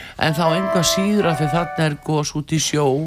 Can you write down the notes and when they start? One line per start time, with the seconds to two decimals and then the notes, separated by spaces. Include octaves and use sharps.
0.22 A3
0.44 E4 D5 E5 C6
1.20 F#4 D#5 F#5 G5
1.35 D5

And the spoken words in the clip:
en þá einhvað síður að því þarna er gos út í sjó